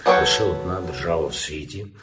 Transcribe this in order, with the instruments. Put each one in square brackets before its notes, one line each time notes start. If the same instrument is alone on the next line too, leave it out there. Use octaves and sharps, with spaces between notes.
[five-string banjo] F#3 B3 A4 C#5 G5